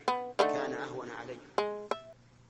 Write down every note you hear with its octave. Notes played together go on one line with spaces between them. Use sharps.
B3
D3 D#3 A3
G#3
E5